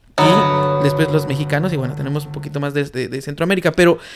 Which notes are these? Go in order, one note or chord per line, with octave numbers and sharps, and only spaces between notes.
G1 D3 F#3 B3